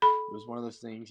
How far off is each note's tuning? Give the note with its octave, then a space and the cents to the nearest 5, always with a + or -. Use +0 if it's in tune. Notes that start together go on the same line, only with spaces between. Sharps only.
A4 -30 B5 +0